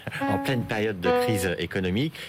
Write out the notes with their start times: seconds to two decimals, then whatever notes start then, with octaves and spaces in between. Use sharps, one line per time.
0.21 C#4
1.05 B3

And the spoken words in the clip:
en pleine période de crise économique.